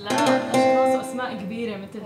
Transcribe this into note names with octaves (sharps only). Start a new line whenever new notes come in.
A2 A3 C4 D4
C4
C4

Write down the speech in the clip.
لأشخاص وأسماء كبيرة مثل توني